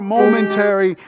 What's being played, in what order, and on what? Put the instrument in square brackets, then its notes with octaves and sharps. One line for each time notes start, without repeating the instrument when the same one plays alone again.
[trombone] G#3 [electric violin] G4